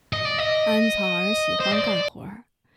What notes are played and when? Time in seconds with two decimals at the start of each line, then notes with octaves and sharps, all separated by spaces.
0.13 D#5
0.25 D5
0.39 D#5
1.60 C5
1.71 D5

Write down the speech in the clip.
安草儿喜欢干活儿。